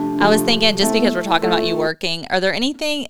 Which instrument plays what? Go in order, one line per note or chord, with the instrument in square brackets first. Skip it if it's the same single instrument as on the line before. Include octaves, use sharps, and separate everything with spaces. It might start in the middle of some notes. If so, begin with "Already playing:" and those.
Already playing: [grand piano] C3 F3 A3 [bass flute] D4
[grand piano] C3 F3 A3
[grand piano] A3 E4 A4 [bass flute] C4
[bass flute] B3
E4
[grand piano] A3 E4 A4 [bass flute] F4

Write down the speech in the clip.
I was thinking just because we're talking about you working, are there anything?